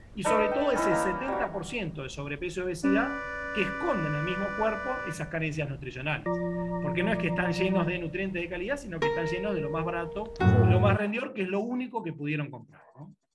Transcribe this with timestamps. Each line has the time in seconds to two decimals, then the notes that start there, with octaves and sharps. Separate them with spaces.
0.24 D4 D#4 A4 B4
0.51 G5
0.75 C#4 D#4 E4
0.91 A#3 A#5
1.28 G3 F#4
2.84 C#4 B4 D5
6.26 F3 D5 A#5
9.02 A#4
10.40 F#2 A2 F#4